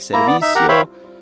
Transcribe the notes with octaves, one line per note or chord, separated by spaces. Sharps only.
A#3 E4 A#5
B3 D5
D#4 E5
G4 A#4 F#5 A#5
C5 C#5 E5 F5 G5 B5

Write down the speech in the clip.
servicio,